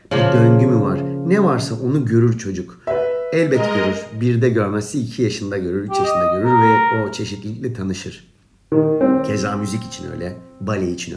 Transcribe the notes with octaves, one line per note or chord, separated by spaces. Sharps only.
C#3 F3 A#3
B4 E5
G#3 A#4 D#5
G4
D#5
A#4
D#3
C4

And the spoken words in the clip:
Bir döngü mü var? Ne varsa onu görür çocuk. Elbet görür. Birde görmezse iki yaşında görür, üç yaşında görür ve o çeşitlilikle tanışır. Keza müzik için öyle, bale için